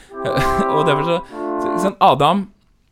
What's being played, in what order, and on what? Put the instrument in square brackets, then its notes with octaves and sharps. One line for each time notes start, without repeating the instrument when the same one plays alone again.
[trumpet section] C4 E4 G4
C6
B5
A3 D4 F4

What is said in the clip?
Eh, og derfor så, så Adam